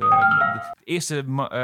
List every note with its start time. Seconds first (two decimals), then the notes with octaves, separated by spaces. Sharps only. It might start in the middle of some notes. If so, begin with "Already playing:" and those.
0.02 D#6
0.12 G5
0.22 F6
0.31 E6
0.41 F5